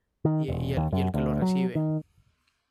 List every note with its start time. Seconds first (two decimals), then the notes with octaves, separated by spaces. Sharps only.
0.25 D#3
0.48 E1
0.77 D#2
0.92 F#2
1.14 D2
1.42 F#3
1.75 D#3